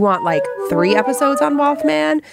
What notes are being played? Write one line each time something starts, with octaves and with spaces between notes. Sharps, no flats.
A#5
C#5
B4
G4
D4
B4
G5
D#6
D5
D4
E5
D#5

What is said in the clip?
want like three episodes on Mothman,